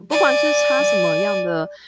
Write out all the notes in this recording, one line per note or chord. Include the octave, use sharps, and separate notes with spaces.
D5 G#5